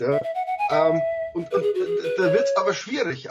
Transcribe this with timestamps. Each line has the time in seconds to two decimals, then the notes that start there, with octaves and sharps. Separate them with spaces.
0.12 E5
0.23 E5
0.35 F#5
0.47 F#5
0.58 G#5
0.70 E5
1.51 B4
1.62 G#4
1.75 F#4
1.86 G#4
2.03 B4
2.21 C#5